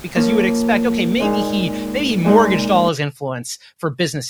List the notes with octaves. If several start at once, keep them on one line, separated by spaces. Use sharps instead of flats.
F3 A#3 C#4
A#2 G#3 D#4 G#4
A#2 G#3 D#4 A#4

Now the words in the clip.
Because you would expect, okay, maybe he maybe he mortgaged all his influence for business